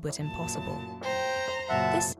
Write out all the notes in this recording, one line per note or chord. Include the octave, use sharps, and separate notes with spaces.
F#2 A#2 A5
C5 G5 A#5
F#2 A#2 C#3 E5 F#5 A5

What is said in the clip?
but impossible. This